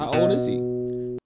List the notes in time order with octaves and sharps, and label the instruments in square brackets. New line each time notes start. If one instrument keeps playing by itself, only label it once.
[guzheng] B2